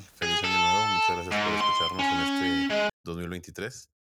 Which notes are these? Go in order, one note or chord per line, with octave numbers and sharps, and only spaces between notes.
G#4
A4
G#2
C6
C#4
G#3